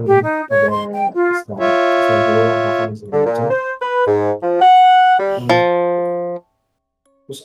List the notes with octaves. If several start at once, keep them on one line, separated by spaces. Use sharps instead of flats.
G4
D#4
C#5
C6
G5
F4
F4 C#5 E5
D3
A#2
C5
B4
G#2
F3
F#5
G3
F3